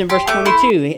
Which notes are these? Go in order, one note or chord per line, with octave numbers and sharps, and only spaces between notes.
G4 C6
A3 D6
E4 C6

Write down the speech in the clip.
in verse 22.